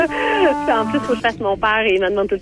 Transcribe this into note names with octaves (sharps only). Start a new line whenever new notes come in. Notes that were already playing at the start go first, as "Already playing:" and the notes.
D4
A3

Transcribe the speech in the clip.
En plus, il faut que je fasse mon père et il me demande tout le